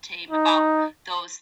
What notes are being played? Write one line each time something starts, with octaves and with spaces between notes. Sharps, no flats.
D#4